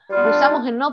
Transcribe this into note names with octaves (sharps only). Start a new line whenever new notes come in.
G3 B3 D4 F4